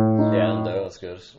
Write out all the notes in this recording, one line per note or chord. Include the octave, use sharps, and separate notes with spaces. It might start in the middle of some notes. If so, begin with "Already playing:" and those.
Already playing: A2
D#4